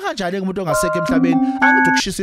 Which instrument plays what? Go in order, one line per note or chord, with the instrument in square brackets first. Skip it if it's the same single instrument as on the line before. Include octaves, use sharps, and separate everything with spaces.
[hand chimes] D#5 C6 F6
C4 C#4
G5
C4 A5 F#6 G#6 C#7